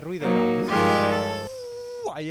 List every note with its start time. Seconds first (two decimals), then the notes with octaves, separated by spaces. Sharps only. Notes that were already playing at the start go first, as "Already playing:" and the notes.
0.21 F#3 A#3 D#4
0.68 G2 D#3 F3 G#3 F4 G4
1.11 A4